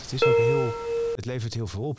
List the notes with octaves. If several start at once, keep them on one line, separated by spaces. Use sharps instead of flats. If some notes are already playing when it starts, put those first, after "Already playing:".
A#4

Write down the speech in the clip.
Het is ook heel. Het levert heel veel op.